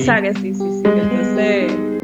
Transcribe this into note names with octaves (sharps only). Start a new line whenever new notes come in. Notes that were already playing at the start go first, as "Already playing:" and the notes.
Already playing: B3
G3
G3
G4
G3 G#3
B3
G4
D#4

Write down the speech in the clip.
sea que sí, sí, sí. Que entonces,